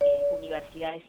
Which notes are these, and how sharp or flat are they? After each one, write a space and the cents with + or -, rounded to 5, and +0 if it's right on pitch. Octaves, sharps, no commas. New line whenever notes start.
D5 -45